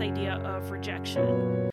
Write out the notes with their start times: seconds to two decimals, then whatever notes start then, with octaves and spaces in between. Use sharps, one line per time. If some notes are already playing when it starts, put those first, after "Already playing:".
Already playing: F#2 C#3 F#3
1.16 A#2 F#3 B3 C#5